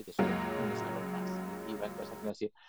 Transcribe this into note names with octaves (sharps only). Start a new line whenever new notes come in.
C#2 F#2 F#3 G#3 A#3